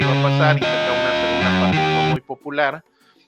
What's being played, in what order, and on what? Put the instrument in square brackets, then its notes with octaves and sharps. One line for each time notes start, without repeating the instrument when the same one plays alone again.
[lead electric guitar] C#3
F4 D#5
F#2
D#3 G4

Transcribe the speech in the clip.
iba a pasar y saca una segunda parte que fue muy popular.